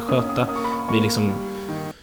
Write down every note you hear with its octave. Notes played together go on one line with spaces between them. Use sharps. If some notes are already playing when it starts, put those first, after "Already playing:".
Already playing: A#3
C#4 D#6
D#6
A#3 D#6
C#6
B5
C#6
A#3 C#6
G3
D#3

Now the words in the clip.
sköta. Vi liksom...